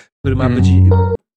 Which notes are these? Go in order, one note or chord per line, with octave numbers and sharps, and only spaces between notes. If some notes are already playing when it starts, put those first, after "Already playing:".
G1
F#2
A#4